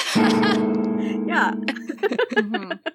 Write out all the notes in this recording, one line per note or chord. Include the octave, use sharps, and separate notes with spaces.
G#3 A#3 D#4 E4 A4